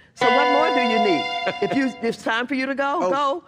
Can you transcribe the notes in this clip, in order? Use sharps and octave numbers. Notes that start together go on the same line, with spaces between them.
B3 F5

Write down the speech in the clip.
So what more do you need? If you, it's time for you to go, Oh, go.